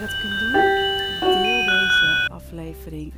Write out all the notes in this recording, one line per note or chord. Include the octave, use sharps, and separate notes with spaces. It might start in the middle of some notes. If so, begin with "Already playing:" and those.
Already playing: G6
F#7
G6
G4 A6
F#7
A6
F#4 F#7
D#7
F#6
F#6